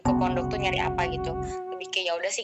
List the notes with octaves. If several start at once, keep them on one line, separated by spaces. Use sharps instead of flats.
F1 C2 C#3 B3 F#4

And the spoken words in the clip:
ke pondok tuh nyari apa gitu lebih kayak ya udah sih